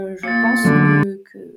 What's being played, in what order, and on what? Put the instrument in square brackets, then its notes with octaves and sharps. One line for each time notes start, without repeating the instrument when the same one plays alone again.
[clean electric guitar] A#2 [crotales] A6 C#7
[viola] D3 [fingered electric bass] F#3 C#4 D4